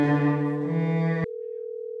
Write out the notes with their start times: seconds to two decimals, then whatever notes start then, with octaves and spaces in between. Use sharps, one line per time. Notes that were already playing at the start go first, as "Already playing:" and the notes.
Already playing: D3
0.64 E3